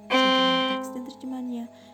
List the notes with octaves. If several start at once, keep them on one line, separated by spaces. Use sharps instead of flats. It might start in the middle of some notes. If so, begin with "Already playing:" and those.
C4